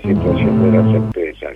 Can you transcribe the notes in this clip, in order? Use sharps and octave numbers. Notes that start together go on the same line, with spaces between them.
G#2
E2
C3
A2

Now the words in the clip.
situación de las empresas,